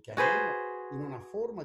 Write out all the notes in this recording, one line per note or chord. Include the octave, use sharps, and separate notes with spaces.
F#4 G#4 B4 C5